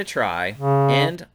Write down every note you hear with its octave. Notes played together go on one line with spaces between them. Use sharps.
C#3